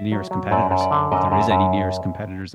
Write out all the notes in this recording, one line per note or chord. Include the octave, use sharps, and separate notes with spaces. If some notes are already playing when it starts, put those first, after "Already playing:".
Already playing: E5
F#3
F#3
F#2 D5
F#2
D5
D3
F#2 D#5
F#2
E5
F#2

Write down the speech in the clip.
nearest competitors, if there is any nearest competitors